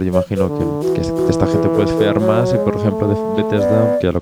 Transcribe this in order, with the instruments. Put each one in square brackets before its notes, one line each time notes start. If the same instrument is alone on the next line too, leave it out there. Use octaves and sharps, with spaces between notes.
[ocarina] C#5
B4
[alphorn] D3
[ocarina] E4
[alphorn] E3 [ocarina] F#4
[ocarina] F#4
G#4
A4
A4
[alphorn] F#3 [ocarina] C#5
[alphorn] G#3
A3
[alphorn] B3 [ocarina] D5